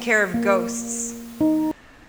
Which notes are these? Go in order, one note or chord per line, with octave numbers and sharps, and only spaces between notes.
A#3
D#4